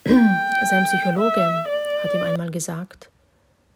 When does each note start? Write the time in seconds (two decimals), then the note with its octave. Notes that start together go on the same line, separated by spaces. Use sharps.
0.16 G5
1.18 E5
1.69 D5